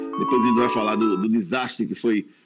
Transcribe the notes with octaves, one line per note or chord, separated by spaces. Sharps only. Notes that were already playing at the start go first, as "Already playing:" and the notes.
Already playing: C#4 E4 A4
C#6
B5
B5
D4 F#4 A4 D6
E6